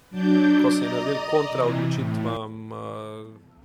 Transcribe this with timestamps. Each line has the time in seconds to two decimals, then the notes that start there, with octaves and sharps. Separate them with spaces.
0.10 F#3 D4 D5 G6
0.71 D5 D#5 A#5 D#6
1.49 C3 E3
1.94 A2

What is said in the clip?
ko se je naredil kontra odločitvam, uh,